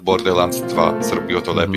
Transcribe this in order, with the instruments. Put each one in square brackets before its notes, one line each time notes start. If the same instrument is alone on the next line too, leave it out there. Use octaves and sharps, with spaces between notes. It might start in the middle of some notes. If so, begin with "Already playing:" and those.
[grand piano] A#2 A#3
C3 C4
F3 F4
A3 A4
A3 A4
A#3 A#4
A#3 A#4
A#3 A#4